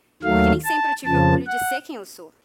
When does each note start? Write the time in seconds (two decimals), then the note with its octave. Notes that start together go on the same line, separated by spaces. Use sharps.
0.23 D#2 D#3 F#3 A3 F5
0.65 A5
1.05 F2 C#3 F3 A5
1.47 F#5